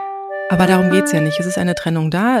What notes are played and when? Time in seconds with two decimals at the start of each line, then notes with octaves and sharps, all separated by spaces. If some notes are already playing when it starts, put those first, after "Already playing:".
Already playing: G4
0.29 D5
0.66 F#4
0.91 D4